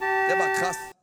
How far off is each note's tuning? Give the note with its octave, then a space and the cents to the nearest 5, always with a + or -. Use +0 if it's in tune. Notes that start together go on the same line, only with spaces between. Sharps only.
G4 -30 A5 +10